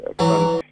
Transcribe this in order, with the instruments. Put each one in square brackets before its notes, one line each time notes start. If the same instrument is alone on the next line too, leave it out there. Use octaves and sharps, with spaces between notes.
[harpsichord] E3 F#3